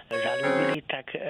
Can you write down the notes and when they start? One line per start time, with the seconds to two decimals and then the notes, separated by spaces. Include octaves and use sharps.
0.13 C#5
0.43 C#3 F#3 C4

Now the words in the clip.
zalúbili, tak